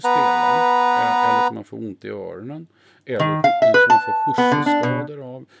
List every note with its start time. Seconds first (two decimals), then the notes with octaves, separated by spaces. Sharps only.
0.04 B3 B4 A#5
3.19 D#3
3.44 F5
3.62 E5
3.74 B4
3.90 A5
4.38 B3
4.52 D3
4.66 D4
4.83 B2